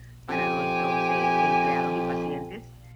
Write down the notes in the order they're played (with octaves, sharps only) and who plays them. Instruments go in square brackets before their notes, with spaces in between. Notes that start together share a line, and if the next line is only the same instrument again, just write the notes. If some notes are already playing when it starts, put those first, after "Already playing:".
[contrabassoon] F2 [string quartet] G4 G#5